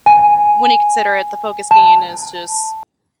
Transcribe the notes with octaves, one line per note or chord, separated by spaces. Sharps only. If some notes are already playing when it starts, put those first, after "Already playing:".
G#5
A5